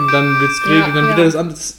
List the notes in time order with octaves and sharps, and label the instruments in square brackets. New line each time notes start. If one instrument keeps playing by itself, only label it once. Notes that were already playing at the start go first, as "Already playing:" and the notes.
Already playing: [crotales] D6
G6 D7
G6
G6
D6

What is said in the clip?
und dann wird es geregelt Ja, und dann ja. wieder das andere.